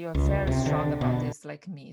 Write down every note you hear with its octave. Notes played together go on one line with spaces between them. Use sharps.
C#2
C3
D3
B2